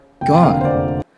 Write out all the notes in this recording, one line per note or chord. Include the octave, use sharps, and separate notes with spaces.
F1 G5
F2 D3 A#3 F5
C5
F1 D5